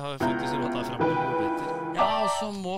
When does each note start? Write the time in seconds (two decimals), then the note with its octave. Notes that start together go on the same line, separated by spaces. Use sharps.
0.20 C#2 B2 E4 A#5 G6
0.99 C#2 D#3 E3 B4 G5
1.99 D5 E5 G5 A5 A#5 D6